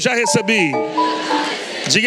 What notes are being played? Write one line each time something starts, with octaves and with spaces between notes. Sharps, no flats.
D5 A5 A#5
G#5
D#4 A4 D#5 F5 G#5
D#4 D5 B5
D4 F4 F#4 B4 C5 A5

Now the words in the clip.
já recebi. Diga